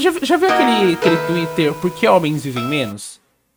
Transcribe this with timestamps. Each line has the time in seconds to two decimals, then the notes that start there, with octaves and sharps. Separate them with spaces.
0.49 A#3 D#4 E4 F#4 A#4 D#5
1.02 D#3 A4 B4 E5 B5
2.56 E5